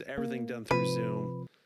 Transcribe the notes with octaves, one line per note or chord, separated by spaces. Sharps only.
A#3
C3 F3 B4